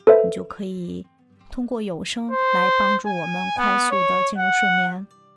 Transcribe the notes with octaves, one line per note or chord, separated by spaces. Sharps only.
A4 B4 C5 E5
C5
G#5
B3
C#5
F#5